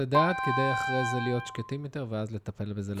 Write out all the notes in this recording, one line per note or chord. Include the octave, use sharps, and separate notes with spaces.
G5 C6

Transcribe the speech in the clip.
הדעת כדי אחרי זה להיות שקטים יותר, ואז לטפל בזה כן.